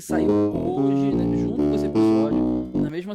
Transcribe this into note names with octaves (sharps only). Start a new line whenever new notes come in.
D#2
G#2
E1
C#3
A#1
D2
A2
B1
G1